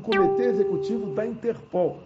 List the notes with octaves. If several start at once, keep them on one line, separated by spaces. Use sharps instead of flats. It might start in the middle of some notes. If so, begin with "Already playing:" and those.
G4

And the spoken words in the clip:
Comitê Executivo da Interpol.